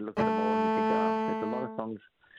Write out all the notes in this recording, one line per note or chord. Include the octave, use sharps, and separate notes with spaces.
A3